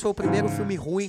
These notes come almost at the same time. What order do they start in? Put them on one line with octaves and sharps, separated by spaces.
E3 G#2 C#3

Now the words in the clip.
foi o primeiro filme ruim